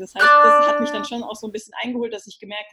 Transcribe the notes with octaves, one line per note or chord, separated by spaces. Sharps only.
D4 D5 F#6 G6